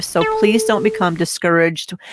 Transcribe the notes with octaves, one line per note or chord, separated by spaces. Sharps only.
A4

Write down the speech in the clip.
So please don't become discouraged